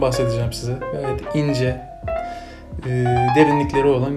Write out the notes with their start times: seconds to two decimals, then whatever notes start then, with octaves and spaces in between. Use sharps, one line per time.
0.14 C#5
0.81 C5
1.04 G#4
1.26 D5
1.48 D#5
2.08 E5
2.16 F5
3.05 F#5
3.16 G5
3.28 G#5
3.39 A5
3.51 A#5
3.74 A#5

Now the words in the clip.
bahsedeceğim size. Gayet ince, e, derinlikleri olan